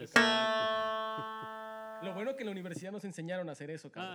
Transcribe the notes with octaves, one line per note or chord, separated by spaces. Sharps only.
A3 A#3 A4